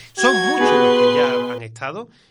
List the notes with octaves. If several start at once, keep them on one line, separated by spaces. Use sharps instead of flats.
F#4 G#6
B3 G4 G#4 B4 C6